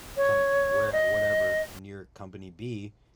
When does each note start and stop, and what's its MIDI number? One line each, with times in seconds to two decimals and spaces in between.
0.17 0.92 73
0.92 1.62 75